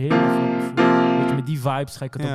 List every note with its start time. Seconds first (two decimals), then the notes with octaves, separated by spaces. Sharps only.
0.10 C3 F3 A#3 F4
0.77 C3 F3 A#3 F4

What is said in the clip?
helemaal voor die voor. Weet je, met die vibes ga ik het Ja.